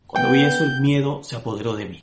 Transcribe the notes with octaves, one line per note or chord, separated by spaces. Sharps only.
B3 G5 G6